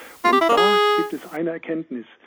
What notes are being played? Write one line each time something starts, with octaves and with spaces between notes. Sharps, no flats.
F4
G4
E4
A#3
G#4